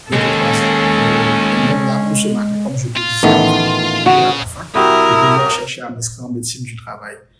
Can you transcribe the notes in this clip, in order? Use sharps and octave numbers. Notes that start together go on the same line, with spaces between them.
D#2 G#3 C#4 G#4 A4
F4
A1 D#3 A3 B3
C#3 F#4
C2 E4 F#4 G4 A#4 D#6